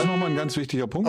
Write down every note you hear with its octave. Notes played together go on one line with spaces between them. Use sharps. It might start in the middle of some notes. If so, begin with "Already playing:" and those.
Already playing: F#4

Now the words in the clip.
ist nochmal ein ganz wichtiger Punkt.